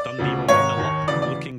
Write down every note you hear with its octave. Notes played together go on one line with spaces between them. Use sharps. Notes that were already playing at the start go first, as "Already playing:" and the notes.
Already playing: D5
D2 C#3 F3
G#2 D#3 C#5
D#2 D#3
D2 C#3 E3 D5
D5